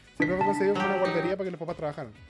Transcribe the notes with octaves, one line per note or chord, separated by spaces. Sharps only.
D4 B6
A5
F#3 G4
D#4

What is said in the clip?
siempre fue concebido como una guardería para que los papás trabajaran.